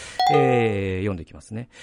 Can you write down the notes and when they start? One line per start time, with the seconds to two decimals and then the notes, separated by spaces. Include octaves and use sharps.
0.20 F#5
0.27 G5
0.34 A#4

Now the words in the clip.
えー読んでいきますね。